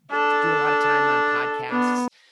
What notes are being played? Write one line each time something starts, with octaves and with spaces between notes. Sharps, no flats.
D4 A4
B3 D4